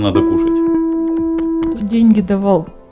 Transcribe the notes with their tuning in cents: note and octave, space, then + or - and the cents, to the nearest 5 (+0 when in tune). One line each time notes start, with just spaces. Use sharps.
E4 +10
E4 -10